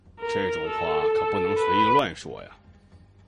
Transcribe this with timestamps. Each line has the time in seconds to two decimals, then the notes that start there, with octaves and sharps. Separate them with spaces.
0.20 A#4
0.67 A4
1.13 A4
1.59 B4